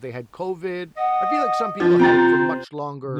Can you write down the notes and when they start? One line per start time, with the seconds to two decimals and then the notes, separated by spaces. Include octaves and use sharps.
0.97 D#5 F#5
1.80 F3 F4
1.99 C3 C5 G5 A#5 A6